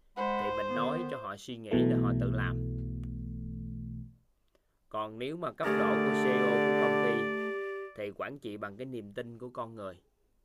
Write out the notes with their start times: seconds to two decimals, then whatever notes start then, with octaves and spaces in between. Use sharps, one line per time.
0.17 G#3 C5 F#5 B5
0.70 D3 D#3 B3
1.71 B1 B2 E3 A3
5.64 D3 A3 G4 G#4 A#4 D5